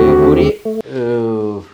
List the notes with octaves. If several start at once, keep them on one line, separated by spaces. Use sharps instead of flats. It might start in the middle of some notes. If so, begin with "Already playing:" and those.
Already playing: D#2 D3 A3 C4 F#4 G4
A3